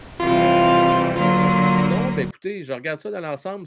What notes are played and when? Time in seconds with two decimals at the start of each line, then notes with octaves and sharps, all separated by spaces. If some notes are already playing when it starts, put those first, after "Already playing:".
0.20 C3 E3 G3 F4
1.16 D3 F#3 A#3 F4